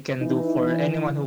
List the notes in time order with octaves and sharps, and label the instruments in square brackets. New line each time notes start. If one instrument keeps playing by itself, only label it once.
[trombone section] E3 [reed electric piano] D#4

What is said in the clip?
can do for anyone who